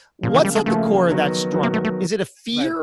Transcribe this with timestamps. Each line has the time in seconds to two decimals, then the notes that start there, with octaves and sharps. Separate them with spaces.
0.23 A#2 C#3 F3 A#3
0.35 E3
0.45 G3
0.55 G#3
0.66 C#3 F3 A3 A#3
1.10 D#3 F#3 B3
1.52 D#3 F#3 B3
1.63 A#3
1.74 A3
1.84 A3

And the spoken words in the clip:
what's at the core of that struggle? Is it a fear?